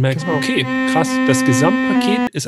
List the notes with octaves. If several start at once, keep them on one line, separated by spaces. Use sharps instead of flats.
C4
C4
C4
B3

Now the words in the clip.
merkst, Genau. okay, krass, das Gesamtpaket ist